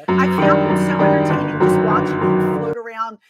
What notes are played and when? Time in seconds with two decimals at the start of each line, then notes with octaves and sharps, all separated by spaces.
0.08 F#2
0.38 D#3 G3 D4
0.69 F#2
0.99 D#3 G3 D4
1.30 G1
1.60 F#2 D#3 F#3
1.90 G1
2.21 F#2 D#3 F#3
2.52 D3